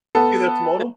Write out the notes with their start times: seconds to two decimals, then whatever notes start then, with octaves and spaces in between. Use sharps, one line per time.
0.15 B3 A4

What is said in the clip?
you there tomorrow?